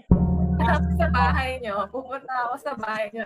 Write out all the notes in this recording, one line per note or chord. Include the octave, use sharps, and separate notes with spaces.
D#2 C#3 F3 F#3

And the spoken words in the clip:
Pupunta ako sa bahay nyo. Pupunta ako sa bahay nyo.